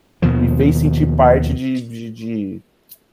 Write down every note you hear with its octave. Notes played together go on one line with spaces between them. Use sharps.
D#2 B2 D#3 F3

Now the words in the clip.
Me fez sentir parte de, de, de